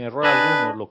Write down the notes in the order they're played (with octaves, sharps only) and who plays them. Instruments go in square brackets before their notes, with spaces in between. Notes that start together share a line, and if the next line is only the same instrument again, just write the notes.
[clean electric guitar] D4 D#5 G#5 [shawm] B4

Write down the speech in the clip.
error alguno lo